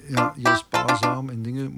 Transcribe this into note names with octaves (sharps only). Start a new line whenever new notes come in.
D4 F4
E4 G4
F4 A4
D4 F4
D4 F4